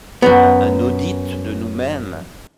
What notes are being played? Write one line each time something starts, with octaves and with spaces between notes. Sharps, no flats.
F#2 B3